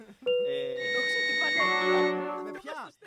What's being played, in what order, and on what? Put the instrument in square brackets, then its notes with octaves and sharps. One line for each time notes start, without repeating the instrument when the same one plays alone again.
[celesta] B4 F7
[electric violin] A#6 C#7
[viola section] F#3 D4 [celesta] C#6 C7